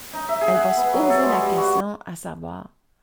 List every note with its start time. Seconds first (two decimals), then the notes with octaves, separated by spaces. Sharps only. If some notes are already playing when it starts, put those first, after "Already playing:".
0.13 D#4
0.29 E5
0.41 G#4
0.54 F#5
0.77 B3
0.93 F#3
1.10 A4
1.23 G#3
1.41 G3
1.57 F#4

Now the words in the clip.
elle va se poser la question à savoir